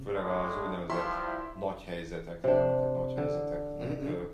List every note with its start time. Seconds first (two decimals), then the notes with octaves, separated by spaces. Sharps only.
0.14 A2 G#3 D4
0.90 G2 F3 E4 E5 C6
2.44 C3 D4
3.18 D3